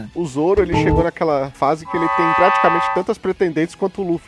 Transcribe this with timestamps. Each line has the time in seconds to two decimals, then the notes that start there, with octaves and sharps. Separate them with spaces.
0.57 D#4 F4
0.72 A#2 D#3 A4 A5
0.89 B1 E2
1.88 C#5 G5 A5 B5 C#6 D#6